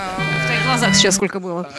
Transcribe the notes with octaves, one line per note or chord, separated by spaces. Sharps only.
D#3 G4
G3 B5